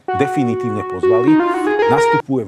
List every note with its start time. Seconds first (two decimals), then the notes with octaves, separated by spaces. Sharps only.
0.08 F#4
1.03 F#4
1.28 D#4
1.40 F4
1.54 F#4
1.67 G#4
1.79 G#4
1.82 A#4
1.98 A#4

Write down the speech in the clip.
definitívne pozvali, nastupuje